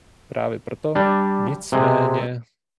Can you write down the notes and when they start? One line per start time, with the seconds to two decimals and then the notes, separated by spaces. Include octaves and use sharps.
0.95 G3 D4
1.72 C3 G#3